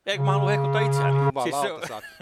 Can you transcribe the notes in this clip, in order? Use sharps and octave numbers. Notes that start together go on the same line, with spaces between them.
C#3